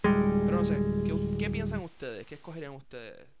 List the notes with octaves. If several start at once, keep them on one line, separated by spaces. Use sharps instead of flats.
D1 D#2 G3 G#3